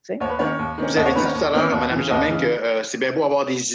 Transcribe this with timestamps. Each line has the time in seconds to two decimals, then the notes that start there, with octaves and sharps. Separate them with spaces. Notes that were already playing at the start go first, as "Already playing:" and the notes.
0.20 D#2 C#5
0.30 B4
0.39 D#3 A#3 C#4 C#5
0.59 D#2
0.78 D#3 A#3 C#4
0.97 D#2 D#5
1.06 C#5
1.16 D#3 A#3 C#4 B4
1.25 C#5
1.34 D#2
1.53 D#3 A#3 C#4
1.72 D#2
1.91 E3
1.96 C#3
2.11 D#2 D#5
2.30 C#3 E3